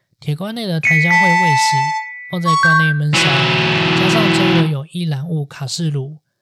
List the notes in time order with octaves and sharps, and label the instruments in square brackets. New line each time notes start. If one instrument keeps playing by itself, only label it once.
[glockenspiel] B6 C#7 D#7
[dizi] A5 [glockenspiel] B6
[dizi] C#6
[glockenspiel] G6
[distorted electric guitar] E3 F#3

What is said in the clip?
铁罐内的檀香灰未洗，放在罐内闷烧，加上周围有易燃物卡式炉，